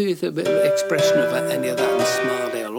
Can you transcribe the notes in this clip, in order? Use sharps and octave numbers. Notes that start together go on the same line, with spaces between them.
G3
E3 G3
G3 C#4 D#4 F4
D#4 F#4 G4 B4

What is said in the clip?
us a bit of expression of any of that in Smardale,